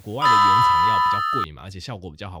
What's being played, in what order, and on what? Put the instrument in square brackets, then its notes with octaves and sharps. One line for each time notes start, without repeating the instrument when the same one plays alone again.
[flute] B5 [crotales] D#6 E6 A6